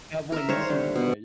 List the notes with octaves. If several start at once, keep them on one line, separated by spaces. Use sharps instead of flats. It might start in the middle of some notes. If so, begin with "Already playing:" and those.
A#4 E5
G2 D#3 G#3 C5 C#5
D3 D#3 G3
B2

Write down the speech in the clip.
Está buenísimo, güey.